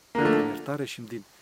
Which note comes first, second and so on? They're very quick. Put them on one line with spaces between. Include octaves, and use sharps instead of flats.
A#3 D3 F3 A3